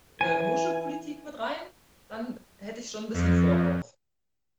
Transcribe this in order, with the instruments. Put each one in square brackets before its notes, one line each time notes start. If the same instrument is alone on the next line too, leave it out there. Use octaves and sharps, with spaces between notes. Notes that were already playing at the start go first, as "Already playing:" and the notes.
[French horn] E3 [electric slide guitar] G#5
[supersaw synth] F2